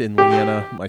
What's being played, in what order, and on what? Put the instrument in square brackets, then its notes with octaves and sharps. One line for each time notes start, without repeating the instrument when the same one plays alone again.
[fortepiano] G4